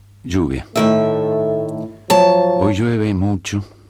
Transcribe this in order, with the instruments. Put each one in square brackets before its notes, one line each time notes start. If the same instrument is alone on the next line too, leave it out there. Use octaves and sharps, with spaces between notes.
[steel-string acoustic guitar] A2 D#3 E5 [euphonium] A3
[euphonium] F3 [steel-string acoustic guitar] F#3 A5